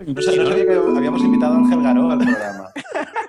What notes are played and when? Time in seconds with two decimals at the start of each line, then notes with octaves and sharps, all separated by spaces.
0.17 F#4 A4
0.52 F#4 A4
0.70 E4 G#4
0.87 B3
1.07 C#4
1.14 B3
1.21 A3
1.56 B3